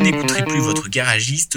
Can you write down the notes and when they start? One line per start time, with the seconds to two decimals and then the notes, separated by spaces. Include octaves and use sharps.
0.01 D#3
0.13 D3
0.23 C3
0.35 G3
0.46 D#3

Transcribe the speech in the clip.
n'écouterez plus votre garagiste,